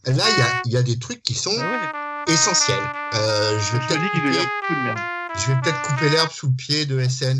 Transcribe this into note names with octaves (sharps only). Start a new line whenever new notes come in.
F#4
D#4
D4
D#4
D4
D4
D#4
G#4
G4
F4
E4
D4
D#4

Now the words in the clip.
là, il y a, il y a des trucs qui sont Ah ouais. essentiels. Euh, je vais Je te peut-être dis qu'il doit beaucoup de merde. je vais peut-être couper l'herbe sous le pied de SN.